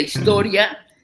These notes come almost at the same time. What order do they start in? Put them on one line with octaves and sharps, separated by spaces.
C3 E3 F3 G2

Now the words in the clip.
historia,